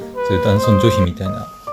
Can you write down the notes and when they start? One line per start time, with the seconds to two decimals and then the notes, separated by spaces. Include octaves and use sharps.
0.16 B4
0.57 C5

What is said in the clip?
そういう男尊女卑みたいな